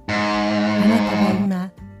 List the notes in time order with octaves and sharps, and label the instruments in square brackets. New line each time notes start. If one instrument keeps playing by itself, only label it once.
[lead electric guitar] G#2